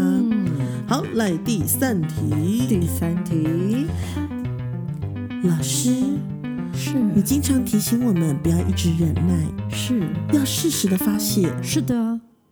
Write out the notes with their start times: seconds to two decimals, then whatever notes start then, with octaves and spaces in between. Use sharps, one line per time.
0.17 D4
0.31 B3
0.46 B2
0.59 B2
0.74 G#3
0.88 D#3
1.03 G2
1.17 G2
1.31 G3
1.45 D#3
1.60 G2
1.74 B3
1.88 G3
2.03 D#3
2.17 G#2
2.31 G#2
2.46 G3
2.59 C3
2.74 F2
2.88 C4
3.03 G#3
3.16 F3
3.30 C3
3.45 C3
3.59 G#3
3.73 D#3
3.88 F2
4.02 F2
4.16 D4
4.31 B3
4.44 B2
4.58 B2
4.73 F3
4.88 D3
5.02 G2
5.16 B3
5.30 B3
5.44 D#3
5.59 C3
5.73 D4
5.88 B3
6.02 G3
6.15 D3
6.29 D3
6.44 B3
6.58 F3
6.73 C3
6.87 D4
7.01 G#3
7.16 D3
7.30 F2
7.45 B3
7.59 G3
7.73 D#3
7.87 C3
8.01 C3
8.16 F3
8.29 D3
8.44 F2
8.58 F2
8.72 G3
8.86 D3
9.01 F2
9.16 F2
9.29 C4
9.44 G3
9.58 G#2
9.72 G#2
9.87 G#3
10.01 D#3
10.14 G#2
10.29 G#2
10.44 G#3
10.57 D3
10.72 G2
10.86 G2
11.01 D4
11.14 G#3
11.29 B2
11.43 B2
11.57 F3
11.72 C3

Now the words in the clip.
嗯，好，来第三题，第三题，老师。是你经常提醒我们不要一直忍耐，是要适时的发泄。是的，